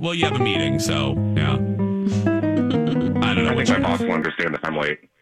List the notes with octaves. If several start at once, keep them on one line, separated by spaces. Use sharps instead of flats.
G#2 G4
G#4
G4
G#2 E4
G#2
G#2
G3
G3
G#2
E4
E3 D#4
B3
D#3 A#3
B3
G2
B3
G2 A#3
G2 B3
C#4
B3
A#3